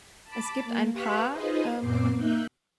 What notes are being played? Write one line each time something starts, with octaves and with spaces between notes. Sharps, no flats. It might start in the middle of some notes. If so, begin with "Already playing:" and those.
A5 B5 D6
A#3
G4 B4 F5 B5 C#6 F#6
D#4 F4 G#4 B4 C5 D#5
F#2 A#2 C4 D6 C7
A#3 D#4 E5 F#6 G6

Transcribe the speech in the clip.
Es gibt ein paar, ähm,